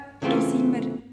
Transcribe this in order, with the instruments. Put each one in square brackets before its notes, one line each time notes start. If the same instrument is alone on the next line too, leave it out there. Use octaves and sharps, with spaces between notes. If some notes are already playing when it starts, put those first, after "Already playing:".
[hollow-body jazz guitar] C#3 E3 A3 C4 F4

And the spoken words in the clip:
Da sind wir